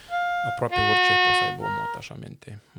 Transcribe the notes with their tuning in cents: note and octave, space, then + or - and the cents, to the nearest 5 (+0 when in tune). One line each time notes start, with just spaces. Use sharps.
F5 +15
F#4 -30
A#4 +10